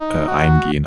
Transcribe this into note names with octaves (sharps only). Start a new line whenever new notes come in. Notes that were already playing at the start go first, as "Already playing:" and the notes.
Already playing: D#4
F#4